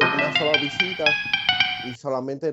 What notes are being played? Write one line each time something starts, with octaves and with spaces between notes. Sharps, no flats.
C3 F3 G#3 D#5
E5
F5
G5
G5
G#5
G5
F#5
G5